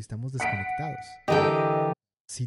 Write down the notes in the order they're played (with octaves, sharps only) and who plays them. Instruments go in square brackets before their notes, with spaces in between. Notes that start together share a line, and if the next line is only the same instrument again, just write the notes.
[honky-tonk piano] F#5 B6 D7
[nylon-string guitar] D3 E3 A4 [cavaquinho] G4 A#4 G5 [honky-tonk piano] D#5